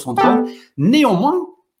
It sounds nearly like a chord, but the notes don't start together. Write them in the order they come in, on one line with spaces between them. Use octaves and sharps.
G4 A4 B3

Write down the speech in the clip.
son trône. Néanmoins,